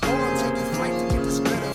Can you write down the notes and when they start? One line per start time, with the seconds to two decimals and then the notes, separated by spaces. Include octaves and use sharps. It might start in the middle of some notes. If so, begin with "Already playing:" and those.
0.03 C#3 A#3 C#4 G#4 C5
0.16 C#3
0.28 C3
0.72 D#3
0.79 F3
1.17 C#3
1.54 C#3 F3 G#3 C#4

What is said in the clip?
bar, I'm taking flight to get this better